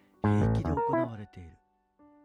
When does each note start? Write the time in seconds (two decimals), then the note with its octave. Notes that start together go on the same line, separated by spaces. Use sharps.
0.24 G#2
0.42 A1
0.65 E2
0.77 A#4
0.93 E4